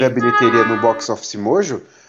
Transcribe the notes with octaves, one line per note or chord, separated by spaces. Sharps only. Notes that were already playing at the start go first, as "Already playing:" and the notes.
G#4
G#4
B3
D4